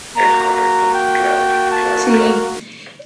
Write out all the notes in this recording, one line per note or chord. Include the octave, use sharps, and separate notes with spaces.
A#3 A#5
F#4
A#5
G5
A5
A#4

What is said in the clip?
Es correcto, claro, claro. Sí. claro.